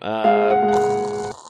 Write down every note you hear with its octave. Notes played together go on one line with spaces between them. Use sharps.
G#3 F5
F#5
G#3
F#5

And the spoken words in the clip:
Uh